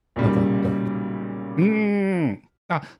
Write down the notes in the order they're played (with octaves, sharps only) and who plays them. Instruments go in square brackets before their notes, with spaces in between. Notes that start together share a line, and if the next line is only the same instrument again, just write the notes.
[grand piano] B1 A#2 C#3 G3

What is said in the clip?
なかったと。うーん。あ、